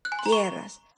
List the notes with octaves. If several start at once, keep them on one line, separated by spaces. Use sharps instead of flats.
F#6
G#5
C6
A#5
C#6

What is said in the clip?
tierras,